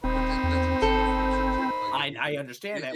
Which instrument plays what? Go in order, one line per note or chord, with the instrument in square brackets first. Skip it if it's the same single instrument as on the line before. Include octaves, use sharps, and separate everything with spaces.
[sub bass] D#1 [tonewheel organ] C4 [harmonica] D#4 C5 B5
[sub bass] E2
[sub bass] G1 [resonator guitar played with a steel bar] A4